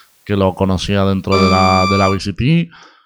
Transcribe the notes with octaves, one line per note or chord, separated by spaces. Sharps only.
G3 G4 D6